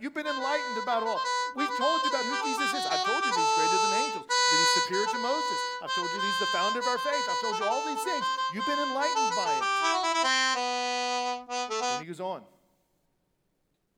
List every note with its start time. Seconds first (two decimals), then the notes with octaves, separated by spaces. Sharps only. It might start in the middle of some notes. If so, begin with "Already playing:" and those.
0.24 C5
0.39 B4
0.85 B4
0.95 C5
1.05 B4
1.15 C5
1.24 B4
1.58 G4
1.69 B4
1.80 C5
2.03 C5
2.11 B4
2.32 G4
2.42 A4
2.58 G4
2.73 F#4
2.90 F#4
3.05 G4
3.21 G4
3.32 B4
3.36 A4
4.30 B4
4.93 B4
5.06 A4
5.13 B4
5.86 C5
6.03 B4
6.18 C5
6.80 B4
6.96 C5
7.12 B4
7.27 B4
7.43 B4
7.52 A4
7.60 G4
7.70 A4
7.95 A4
8.05 B4
8.21 C5
8.37 C5
8.59 C5
9.00 B4
9.15 A4
9.31 B4
9.46 A4
9.61 G4
9.83 E4
9.94 F#4
10.04 E4
10.14 E4
10.24 C4
10.55 B3
11.50 B3
11.70 A3
11.81 B3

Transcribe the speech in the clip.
You've been enlightened about all. We've told you about who Jesus is. I've told you that he's greater than angels, that he's superior to Moses. I've told you that he's the founder of our faith. I've told you all these things. You've been enlightened by it. But then he goes on.